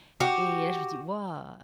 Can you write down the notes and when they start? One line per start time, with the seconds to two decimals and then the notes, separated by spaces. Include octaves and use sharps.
0.20 F#4 G4